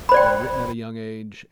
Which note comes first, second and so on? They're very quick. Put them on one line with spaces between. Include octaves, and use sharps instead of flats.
B5 C5 D5 G5